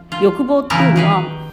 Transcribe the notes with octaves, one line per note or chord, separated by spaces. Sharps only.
F4
A#2 C#3 E3 B3 E4 A#4
D#3 G#4 B4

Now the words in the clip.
欲望っていうのは